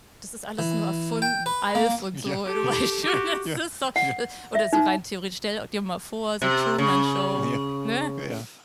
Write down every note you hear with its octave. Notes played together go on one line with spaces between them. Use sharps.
E3
G5
B4
A#3
G4 A4
F#4 G4
F#5
E5
D#4
C3
C#3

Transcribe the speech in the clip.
das ist alles nur erfunden. Alf und so. Ja. Du weißt schon, das Ja. ist doch. Oder so rein theoretisch, stell dir mal vor, so Truman Show. Ja. Ne? Ja.